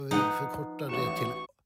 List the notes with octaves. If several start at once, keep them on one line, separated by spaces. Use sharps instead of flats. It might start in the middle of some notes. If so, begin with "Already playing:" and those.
F3 D#4 B4 F#5
A1 F#4 C#6 E7